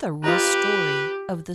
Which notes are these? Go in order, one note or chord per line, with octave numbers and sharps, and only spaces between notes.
F4 G4 B4 D#5 A#5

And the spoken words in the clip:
the real story of the